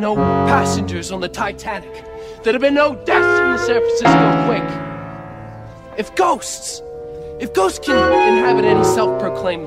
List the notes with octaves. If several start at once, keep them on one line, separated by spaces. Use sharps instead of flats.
F#2 C#3 F#3
F4 G#4
A#4
D2 E3 C#4 F5 A#5
E2 E4 F#4 C5 F#6
F#4 G#5 A#5
C#3
E2 A2
C3